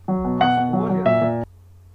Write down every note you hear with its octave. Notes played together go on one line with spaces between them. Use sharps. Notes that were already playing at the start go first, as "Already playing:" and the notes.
F#3
B2
B2 F#5
B2
F#3
F#3
A#2 E5
A#2